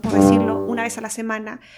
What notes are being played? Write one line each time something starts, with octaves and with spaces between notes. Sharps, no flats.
G2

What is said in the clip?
Por decirlo, una vez a la semana.